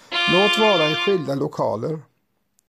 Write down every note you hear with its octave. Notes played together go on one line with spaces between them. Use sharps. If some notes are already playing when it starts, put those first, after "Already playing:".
F4 D6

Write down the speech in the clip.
låt vara i skilda lokaler.